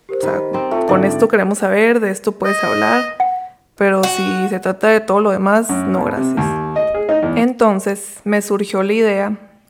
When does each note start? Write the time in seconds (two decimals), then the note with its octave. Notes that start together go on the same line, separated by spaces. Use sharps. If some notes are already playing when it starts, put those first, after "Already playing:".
0.09 G4 A#4 C5
0.23 D#3 B4
0.53 C4 D#4 D5
0.71 A3 F4
0.89 G#2 D3 D5
2.45 D#5
3.20 F#5
4.03 F#4
5.69 F#2
5.97 B2
6.17 C3
6.37 D#2
6.76 D#5
6.94 G#4
7.09 D#4
7.23 E2